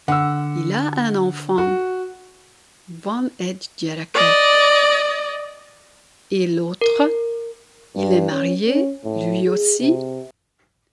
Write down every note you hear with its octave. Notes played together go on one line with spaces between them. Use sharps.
D3 F#5 E6
F#4
D5 D#5
A#4
G2
C#4
C#4
A2
G#4
C3